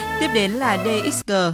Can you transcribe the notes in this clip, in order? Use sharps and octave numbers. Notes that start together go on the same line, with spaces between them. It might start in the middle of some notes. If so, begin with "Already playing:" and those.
Already playing: D#2 D#3 A3 C4 A4
A2 G3 B3 F#4 C5
E5
D#5
E5